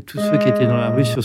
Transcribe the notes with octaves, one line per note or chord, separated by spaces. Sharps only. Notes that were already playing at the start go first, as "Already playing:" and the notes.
G#3 D#5
A#2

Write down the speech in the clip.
tous ceux qui étaient dans la rue sur